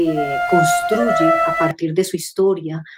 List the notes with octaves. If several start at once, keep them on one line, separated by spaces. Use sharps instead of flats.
E5
F5
E5
D5
E5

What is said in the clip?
construye a partir de su historia,